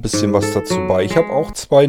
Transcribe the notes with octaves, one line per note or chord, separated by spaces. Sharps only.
G#2
A4
F#3
G#3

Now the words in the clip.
bisschen was dazu bei. Ich habe auch zwei